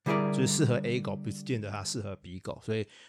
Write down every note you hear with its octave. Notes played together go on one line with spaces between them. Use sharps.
D3 G3 E4 G#4 A#4 D5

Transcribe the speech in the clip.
就是适合 A 狗不见得它适合 B 狗，所以